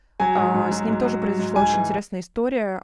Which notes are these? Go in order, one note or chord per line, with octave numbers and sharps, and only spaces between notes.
F#3 G#5
G#2
G#2
F#3
G#2
F#3
F#3
G#2
G#2 G#5
E3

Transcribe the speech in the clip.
А, с ним тоже произошла очень интересная история.